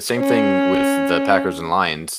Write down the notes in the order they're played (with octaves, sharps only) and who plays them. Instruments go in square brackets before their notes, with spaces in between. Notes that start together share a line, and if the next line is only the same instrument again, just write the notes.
[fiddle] C#4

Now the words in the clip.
Same thing with the Packers and Lions.